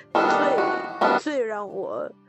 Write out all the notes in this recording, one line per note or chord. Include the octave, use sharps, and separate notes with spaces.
D#3 G3 B3 D4 A4
F#4
D#3 G3 B3 D4 F#4